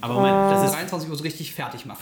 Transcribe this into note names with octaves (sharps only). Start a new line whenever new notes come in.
G3